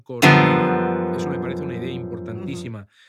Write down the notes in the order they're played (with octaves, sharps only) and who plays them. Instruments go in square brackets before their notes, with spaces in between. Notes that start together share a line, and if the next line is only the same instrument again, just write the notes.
[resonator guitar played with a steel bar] F#2 D3 F3 G3 B3